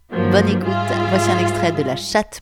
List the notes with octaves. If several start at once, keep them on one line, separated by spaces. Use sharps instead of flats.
G2 F3 F#3 A#3
G#2 G3 F4 G#4 E5 F5